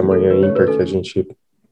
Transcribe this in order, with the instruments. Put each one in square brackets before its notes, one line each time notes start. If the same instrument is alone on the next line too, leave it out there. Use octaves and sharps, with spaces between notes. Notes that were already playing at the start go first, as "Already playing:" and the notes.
Already playing: [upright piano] C#3 E3 A3
[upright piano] C#3 [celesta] A4
[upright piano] D#3 [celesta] B4
[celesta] C#5
[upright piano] A3
[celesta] B4
[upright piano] C#4 [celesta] A4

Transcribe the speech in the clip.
manhã ímpar que a gente